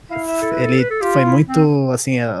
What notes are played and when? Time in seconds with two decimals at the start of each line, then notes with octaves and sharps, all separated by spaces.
0.11 E4 F5
0.27 E5
0.42 A4
0.51 B4
0.62 A4
0.79 B4
0.90 A4
1.01 F4 G4
1.25 E4
1.47 C4